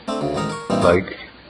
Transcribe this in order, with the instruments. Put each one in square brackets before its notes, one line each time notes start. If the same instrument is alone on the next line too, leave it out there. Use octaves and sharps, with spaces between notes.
[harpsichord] A3 C4 D4
D2 C#3
A1 G#2 D#3 D#4 A#4 A#5
A#4 C#6
G2 A#2 E3 G3 C4 D#4
C#4 F4 A#4 C#5 D#5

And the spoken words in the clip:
Like